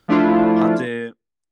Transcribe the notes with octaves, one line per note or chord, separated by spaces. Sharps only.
F3 A3 D4 E4 F4